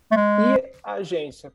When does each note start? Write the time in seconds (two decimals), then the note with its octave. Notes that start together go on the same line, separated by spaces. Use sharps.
0.12 A3
0.17 G#3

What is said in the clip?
e a agência.